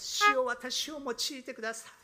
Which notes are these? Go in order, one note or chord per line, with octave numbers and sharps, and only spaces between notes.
G#4